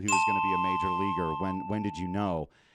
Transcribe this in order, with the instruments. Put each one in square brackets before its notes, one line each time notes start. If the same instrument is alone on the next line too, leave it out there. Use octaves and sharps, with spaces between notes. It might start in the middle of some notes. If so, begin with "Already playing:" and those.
[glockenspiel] A5 E7 [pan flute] C6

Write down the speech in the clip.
he was going to be a major leaguer. When when did you know?